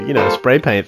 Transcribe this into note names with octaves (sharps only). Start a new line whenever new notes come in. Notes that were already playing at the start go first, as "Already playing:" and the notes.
Already playing: G4 A#4
G3 A#3 F4 A4 C5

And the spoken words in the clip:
you know spray paint